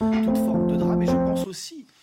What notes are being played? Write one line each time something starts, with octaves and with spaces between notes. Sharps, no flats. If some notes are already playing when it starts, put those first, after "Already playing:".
A3
C4
F3
F3
C4